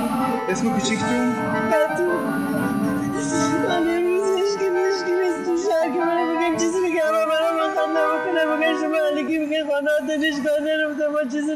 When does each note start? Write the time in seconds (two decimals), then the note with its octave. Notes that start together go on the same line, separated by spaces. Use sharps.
0.10 C4
0.21 B5
0.28 A4 A5
0.37 B5
0.46 C4
0.65 C4
0.82 A4
1.00 D#4 A5
1.17 A4
1.36 D#4
1.53 A4 B5
1.71 D#4 A5
1.89 D#4 G5
2.07 A3 C5
2.25 G4
2.43 A3
2.60 G4 B4
2.79 A3
2.87 C5
2.96 G4
3.13 D#4 D#5
3.31 A4
3.40 E5
3.49 D#4
3.67 A3 F#5
3.85 A3
4.03 A3
4.21 A4
4.38 A4
4.56 D#4
4.74 A4 G5
4.92 D#4
5.09 A4
5.27 A4
5.46 B3
5.63 E4
5.80 B3 A5
5.98 E4 G5
6.16 B3 B5
6.34 E4
6.52 A3
6.71 E4
6.88 E4
7.05 A3
7.24 E4
7.41 G4 A5
7.59 G4 F#5
7.77 G4 B4
7.95 D#4 B4
8.12 D#4
8.30 D#4
8.48 B3
8.66 F#4
8.84 F#4
9.01 F#4